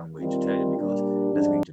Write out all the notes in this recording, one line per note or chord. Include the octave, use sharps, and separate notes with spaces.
D#3 G3 C4 F4
A#2 G3 D4 G4
G#2 G3 D4